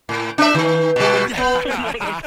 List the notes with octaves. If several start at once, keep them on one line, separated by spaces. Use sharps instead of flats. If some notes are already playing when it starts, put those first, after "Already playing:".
A2
D4 E5
D#3
B2 G3
B3